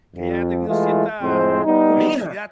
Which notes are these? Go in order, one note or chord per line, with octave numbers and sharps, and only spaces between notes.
F2
E3 G#3 A3 E4 F4
F2 A2 G#3 C4 C5
G3 B3 D#4